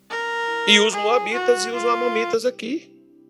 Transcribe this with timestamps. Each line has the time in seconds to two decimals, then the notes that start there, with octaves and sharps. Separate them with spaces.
0.10 A#4
0.92 G#4
1.33 F#4
1.74 F4